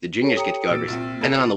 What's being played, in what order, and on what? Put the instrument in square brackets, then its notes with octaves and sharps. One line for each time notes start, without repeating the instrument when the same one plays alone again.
[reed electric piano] G4 A4 C#5
[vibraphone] G5 A#5 [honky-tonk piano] D#6 C#7
[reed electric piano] A#2 A#3 [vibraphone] F#4 [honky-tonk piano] E6 A6 D7
[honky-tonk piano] C2 C4 [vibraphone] F4
[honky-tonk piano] C#3 A4 [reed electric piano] A#3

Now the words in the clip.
the juniors get to go every and then on the